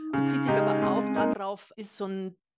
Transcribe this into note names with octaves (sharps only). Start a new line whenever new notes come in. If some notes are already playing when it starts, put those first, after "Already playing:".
Already playing: D#4
C#3
G#3 D#4 G4
G#3 C4
C4
A#3 D#4 A#4